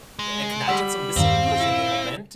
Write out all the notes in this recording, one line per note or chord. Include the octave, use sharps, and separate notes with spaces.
G#3
G3 F#5 B5 E6 B6
E2 G2 D#3 C4 F5
E4